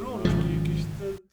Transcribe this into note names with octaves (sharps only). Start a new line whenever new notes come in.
G#1 C#3 F3